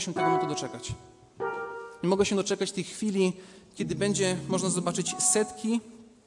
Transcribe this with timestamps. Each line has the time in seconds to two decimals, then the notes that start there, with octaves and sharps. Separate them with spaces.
0.16 E4 F#4 F#5
1.40 G4 A#4
3.79 D#2 C#3 A#3 D#4
4.49 E3 F3 G#3 A3 B3 C4
5.08 F#5 C#6